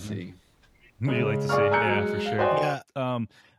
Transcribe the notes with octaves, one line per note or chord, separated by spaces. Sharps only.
C#3 G#3 C#4
G#4 D5 F5 C#6 F6
G#5 A#5 E6 F#6 G6 C#7
F#3 G#3
F5
F#4 C5 D5 D#5 G5 G#5